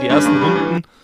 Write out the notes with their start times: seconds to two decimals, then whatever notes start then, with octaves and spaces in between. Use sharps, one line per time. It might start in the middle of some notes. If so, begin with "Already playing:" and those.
Already playing: C#4
0.10 G2
0.25 G2
0.41 G3
0.56 E3